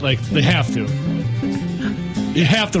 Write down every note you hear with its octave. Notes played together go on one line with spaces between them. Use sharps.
A#2
G3 A#3 C#4
A#2
G#3 C4
C#3
E3 G#3 C#4
A#2
G3 C#4
F3
G#3 C4
F3
G#3 C4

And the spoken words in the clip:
Like they have to. You have to.